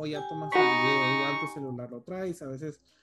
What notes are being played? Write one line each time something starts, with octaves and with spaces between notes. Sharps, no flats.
G4 G5 G#5
D#4 F#4 B5 C#6